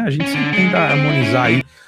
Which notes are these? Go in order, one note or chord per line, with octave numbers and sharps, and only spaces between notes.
C#4
D3
G#3
G#4
C4
E4
C#4
E3